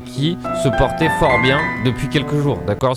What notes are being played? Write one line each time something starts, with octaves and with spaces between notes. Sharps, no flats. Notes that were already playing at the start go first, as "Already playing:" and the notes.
Already playing: B2
B2
F3 E5 E6
F3 G5 G6
G2 A5 A6
B6
E3 C6 C7
G6
A6
B2 B5 B6
B2
D3
F3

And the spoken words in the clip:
qui se portait fort bien depuis quelques jours. D'accord?